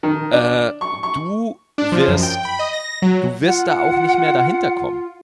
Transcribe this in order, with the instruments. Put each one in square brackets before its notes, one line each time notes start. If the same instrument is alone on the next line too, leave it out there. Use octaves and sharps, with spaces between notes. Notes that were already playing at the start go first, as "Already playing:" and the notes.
[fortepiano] D#3
D4
C#6
C#6
[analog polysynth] D4
F3
F#2
G5
B5
D#5
A#6
F#3
[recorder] F4 [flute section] F#5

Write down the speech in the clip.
äh, du wirst, du wirst da auch nicht mehr dahinter kommen.